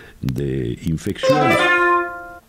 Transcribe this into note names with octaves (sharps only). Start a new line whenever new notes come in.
C5
B3
E4
D5
F4